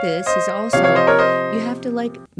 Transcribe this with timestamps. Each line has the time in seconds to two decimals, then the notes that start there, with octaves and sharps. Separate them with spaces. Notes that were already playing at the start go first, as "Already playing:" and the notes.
Already playing: C#5 F5
0.26 C5 D#5
0.73 C3 C#5 F5
0.76 F3
0.84 C#5 F5
0.95 C5 D#5
1.07 A#4 C#5
1.19 C5 D#5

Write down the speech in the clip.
this is also you have to like